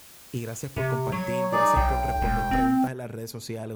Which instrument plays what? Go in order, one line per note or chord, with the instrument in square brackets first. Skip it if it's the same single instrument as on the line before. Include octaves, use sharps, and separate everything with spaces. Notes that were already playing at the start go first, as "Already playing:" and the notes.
[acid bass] C3
[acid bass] F#3 [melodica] C#5
[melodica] D#4 G#4 D5
[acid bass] B1 [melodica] G5
[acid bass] E1
C4